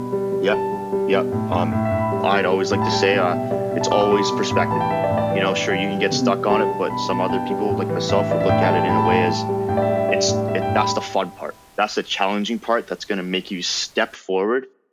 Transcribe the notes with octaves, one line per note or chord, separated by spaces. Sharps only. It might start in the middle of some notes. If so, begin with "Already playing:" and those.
Already playing: B2 G3 B5
G3
G3
G3 A5
G3
G3
B2
A2
A2
A2 E5
E5
A2
B5
G3
G3
G3
A2 B5
A5
G3 G5
B2
B2 E5
G3 D5
B2 E5
A5
B2 D6
D6
G3 B5
B2
A2 B5
B5
E3 A5
G5
E3 E5
D5
A2
D5
E3
E3
E3 G5
G3
B2
G3
G3 A5
G3
B2 B5
B2 A5
B2 G5
G3
A2
E3
A2 E5
E3 D5
E5
A2 G5
A5
G3
G5
A2 B5
A5
G5
A2 A5
G3
G3
A2 G5
D5
E5
G3
E5
G3 D5
A2
G3 E5
G5
A2
B5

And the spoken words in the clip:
Yep. Yep. Um, I'd always like to say, uh, it's always perspective. You know, sure you can get mm-hmm. stuck on it, but some other people like myself would look at it in a way as it's it. That's the fun part. That's the challenging part. That's going to make you step forward